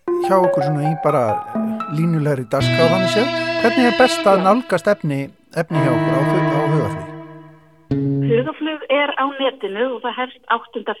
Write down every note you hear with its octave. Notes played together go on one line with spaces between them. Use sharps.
F4
G5
C#5
F#5
G5
D#6
G#5
A3
E6
B2 E4
D#3 E4
C#3